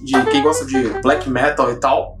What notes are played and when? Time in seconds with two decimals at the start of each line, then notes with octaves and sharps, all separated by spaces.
0.14 G4
0.26 A4
0.34 G#4
0.45 A#4
0.54 B4
0.74 G4
0.93 G4
1.14 F#4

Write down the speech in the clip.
de quem gosta de black metal e tal.